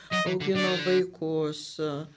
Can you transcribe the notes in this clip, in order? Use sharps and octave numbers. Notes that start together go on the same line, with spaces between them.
F#3 D#5
E3
D3
D3 D5
D#3
D3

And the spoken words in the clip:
augino vaikus,